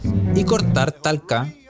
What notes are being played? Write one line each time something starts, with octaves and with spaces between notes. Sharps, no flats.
E2 G2 F#3 A3
E3 F#3
A#2 F3